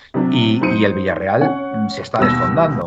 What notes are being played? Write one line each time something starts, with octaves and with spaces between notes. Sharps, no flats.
C3 F#3 D4
F#3 D#4 C5 C#7 D#7
C#4 C#5 F#5
D#2 B2 G3 E6 A#6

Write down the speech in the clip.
y, y el Villarreal mm, se está desfondando.